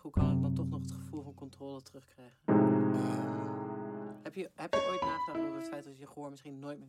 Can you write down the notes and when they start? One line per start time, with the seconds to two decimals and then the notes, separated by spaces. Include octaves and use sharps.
0.17 F#2 C3
2.48 A2 C3 F3 G#3 D#4
4.73 C#5
5.02 B5
5.35 E4